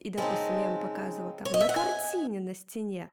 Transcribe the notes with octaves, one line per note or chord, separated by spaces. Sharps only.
C#3 G#3 C4 D#4 A5
C#5
D#5
E5
F#5
G#5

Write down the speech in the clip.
И, допустим, я ему показывала там на картине на стене.